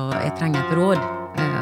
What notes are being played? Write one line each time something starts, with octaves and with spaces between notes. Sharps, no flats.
F#2
F3
F#2
F3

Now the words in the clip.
og jeg trenger et råd eh,